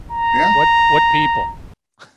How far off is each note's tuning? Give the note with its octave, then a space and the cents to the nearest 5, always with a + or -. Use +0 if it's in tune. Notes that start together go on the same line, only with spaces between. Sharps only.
A#5 -5